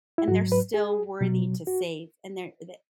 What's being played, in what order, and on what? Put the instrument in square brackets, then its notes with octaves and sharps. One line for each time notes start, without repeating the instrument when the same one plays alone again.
[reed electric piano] E4
G#2 F#3 F#4
B4
G#4
B2 F#3
F#4